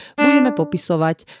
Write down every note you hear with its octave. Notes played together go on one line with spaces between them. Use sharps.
D4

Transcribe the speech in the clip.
budeme popisovať,